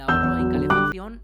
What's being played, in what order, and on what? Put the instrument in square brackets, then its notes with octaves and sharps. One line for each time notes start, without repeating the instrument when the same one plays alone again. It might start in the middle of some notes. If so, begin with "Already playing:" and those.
[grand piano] E2 E6 G6
E2
F#3
D3
G3 D6 F#6